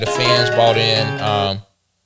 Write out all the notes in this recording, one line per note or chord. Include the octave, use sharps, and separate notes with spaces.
G#3 F4
E4
G#3 F4
F#4
G#3
G4
C#3
C#3 G4
C#3
G#4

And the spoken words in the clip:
the fans bought in. Um,